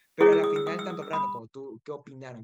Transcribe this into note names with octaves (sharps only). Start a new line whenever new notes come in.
E4 G#4 C#5 D#6
E6
D#6
E6
D#6
E6
D#6
E6
B5 D#6